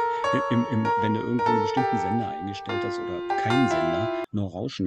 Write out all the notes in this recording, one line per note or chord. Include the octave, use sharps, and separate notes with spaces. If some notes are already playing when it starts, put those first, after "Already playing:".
Already playing: A4 A#4
C#5
A#4
A#4
A4
G4
F4
G4
F4
E4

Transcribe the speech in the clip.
im, im, wenn du irgendwo einen bestimmten Sender eingestellt hast oder keinen Sender, nur Rauschen,